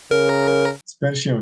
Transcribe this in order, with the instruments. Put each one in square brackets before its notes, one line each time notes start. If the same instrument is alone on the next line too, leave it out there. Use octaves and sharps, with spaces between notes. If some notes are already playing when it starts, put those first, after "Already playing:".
[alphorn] C#3 [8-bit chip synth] A#4